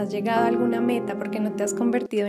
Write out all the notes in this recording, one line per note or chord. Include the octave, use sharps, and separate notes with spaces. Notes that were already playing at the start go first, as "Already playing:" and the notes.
Already playing: C3 F3 G#3 G4
C3
C3 F4 G#4
C3
C3
G#3
G3
G3
G3